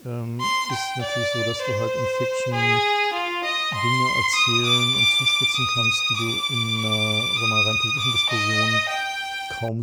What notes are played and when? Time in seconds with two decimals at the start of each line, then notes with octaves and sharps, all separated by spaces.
0.41 C6
0.72 G5
1.02 D5
1.62 C5
2.54 G#4
3.13 F4
3.44 D#5
3.75 C6
4.35 D#6
4.65 D6
4.95 D6
5.57 D#6
6.17 D6
6.78 D6
7.39 D#6
7.99 D6
8.30 D#5
8.90 G5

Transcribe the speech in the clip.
ähm, ist natürlich so, dass du halt in Fiction Dinge erzählen und zuspitzen kannst, die du in einer sag mal, rein politischen Diskussion kaum